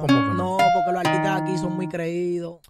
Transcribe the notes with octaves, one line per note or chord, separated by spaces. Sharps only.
C#4
F5
D#3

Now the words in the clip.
¿Cómo que No, no? porque los artistas aquí son muy creídos.